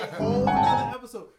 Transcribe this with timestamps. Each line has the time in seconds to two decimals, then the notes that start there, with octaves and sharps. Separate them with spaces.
0.18 G#1 G2 D3 G3
0.47 F#5 G#5
0.56 G5 A5
0.66 G#5 A#5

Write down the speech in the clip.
a whole nother episode.